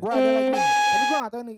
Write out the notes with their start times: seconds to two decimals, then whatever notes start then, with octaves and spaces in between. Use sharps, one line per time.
0.13 C4
0.56 G#5